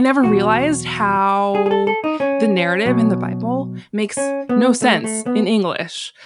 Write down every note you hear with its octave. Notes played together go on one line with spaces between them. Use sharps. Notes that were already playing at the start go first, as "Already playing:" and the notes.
E2 B2 F#3 F#4
G#4
G#4
A4
A4
D#4
C#4
B2 F#3
C#4
B3
A3
A3
B3